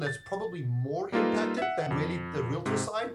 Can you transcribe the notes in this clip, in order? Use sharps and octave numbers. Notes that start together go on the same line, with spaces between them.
A6
G3 A#3 D#4 F4 A4 B4
E5 F#5
F2
G#2 C3